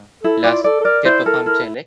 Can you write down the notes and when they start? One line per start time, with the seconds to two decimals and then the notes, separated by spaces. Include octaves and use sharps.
0.23 E4 A4
0.44 F4 D5
0.64 A4 D5
0.81 A4
0.85 A#4 D5
1.05 E4 C5
1.26 A4 A#4
1.46 E4 A#4